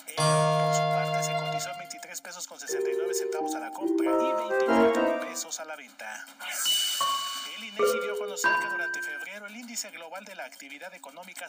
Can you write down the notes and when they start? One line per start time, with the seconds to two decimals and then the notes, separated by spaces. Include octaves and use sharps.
0.18 D#3 F5 D6
2.68 F#4 G4 A#4 A6
3.39 D#4 G5
3.81 E4 F4 G4
4.06 C5 D#5 A#5 C6 D#6 E6
4.48 G4 C5
4.68 A#3 C#4 E4 A#4 C6 F6
4.81 C#6
4.95 B3 D#4 E4 C5 A#5
5.08 D6
6.66 F#7
7.01 C#6
7.79 G#4 B4
8.44 F4 B5 G6